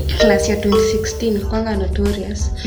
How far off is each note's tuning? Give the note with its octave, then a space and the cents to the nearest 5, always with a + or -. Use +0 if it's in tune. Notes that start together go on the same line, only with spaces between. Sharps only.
A#4 +0 D#5 -15
A4 +0 C#6 +0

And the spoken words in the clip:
klas ya 2016 kwanga notorious.